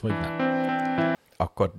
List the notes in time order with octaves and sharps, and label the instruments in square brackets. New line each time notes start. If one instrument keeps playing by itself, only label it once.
[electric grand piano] E3 [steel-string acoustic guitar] D4
[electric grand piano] C4
C4
[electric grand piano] E3 [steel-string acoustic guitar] E4